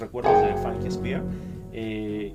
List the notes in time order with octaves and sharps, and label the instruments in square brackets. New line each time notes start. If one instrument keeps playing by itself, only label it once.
[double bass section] F#1 F#3 [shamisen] G#4 F#5 G5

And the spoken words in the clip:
recuerdos de Funky Spear. Eh,